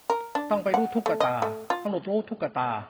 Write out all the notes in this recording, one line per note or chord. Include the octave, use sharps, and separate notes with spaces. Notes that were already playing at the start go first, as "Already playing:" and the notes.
A#4
D4
F#5
A3
D#5
A3
F4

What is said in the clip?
ต้องไปรู้ทุกขตาต้องรู้ทุกขตา